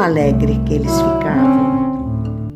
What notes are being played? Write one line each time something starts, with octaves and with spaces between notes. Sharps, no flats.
C2 A3
F#3 E4
C4 C#4
A2